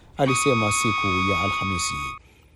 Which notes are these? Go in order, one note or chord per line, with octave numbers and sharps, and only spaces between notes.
C#6 D#6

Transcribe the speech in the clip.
alisema siku ya Alhamisi.